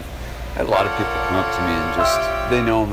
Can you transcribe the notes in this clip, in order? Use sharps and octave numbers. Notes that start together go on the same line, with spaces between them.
F4 A4 A#4 C#5 D5 F#5
G4 E5 G5 C6 E6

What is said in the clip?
I had a lot of people come up to me and just they know I'm